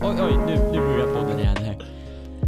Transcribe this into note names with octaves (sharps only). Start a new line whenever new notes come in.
F#1
C#3
G#3
G#3
C#3
C#3
D3